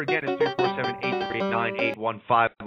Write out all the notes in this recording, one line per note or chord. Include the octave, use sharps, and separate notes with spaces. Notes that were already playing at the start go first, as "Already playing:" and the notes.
F#4
C#4 F#4
A#4
G4
F#4
G3 G4
G4
G3 G4
F#4
G4
G3
C#4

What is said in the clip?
again is 347 838 9815.